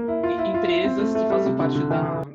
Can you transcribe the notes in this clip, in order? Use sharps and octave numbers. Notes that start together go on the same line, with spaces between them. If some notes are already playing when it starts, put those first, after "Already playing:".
Already playing: A#3
E4
F4
E4
F4
E4
C4
A3
A3
G3
C3
D3
D3
E3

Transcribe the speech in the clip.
empresas que façam parte da,